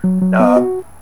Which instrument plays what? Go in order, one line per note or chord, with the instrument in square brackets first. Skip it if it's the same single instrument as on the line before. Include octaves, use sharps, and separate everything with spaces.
[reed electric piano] F#3
F#3
B3
F#4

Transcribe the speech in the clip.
uh,